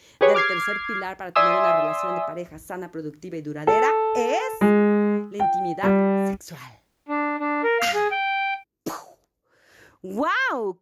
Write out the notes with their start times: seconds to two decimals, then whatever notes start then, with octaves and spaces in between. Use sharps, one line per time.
0.21 G4 G#4 B4 C#5
0.35 D6 F6 G#6 C7
1.36 D5 E5 G#5 C6 D#6 E6
3.67 A4
4.61 G#3
5.40 G5
5.83 G3
7.09 D4
7.40 D4
7.63 A#4
7.80 F5
7.94 G#4
8.11 G5